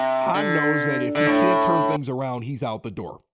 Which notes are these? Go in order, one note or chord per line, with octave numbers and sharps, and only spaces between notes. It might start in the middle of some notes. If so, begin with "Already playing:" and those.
Already playing: C3
D3
D3
A2